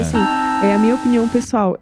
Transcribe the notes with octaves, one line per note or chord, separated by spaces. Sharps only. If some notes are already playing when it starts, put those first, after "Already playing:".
C4 D#4 A5 A#5 E6 G6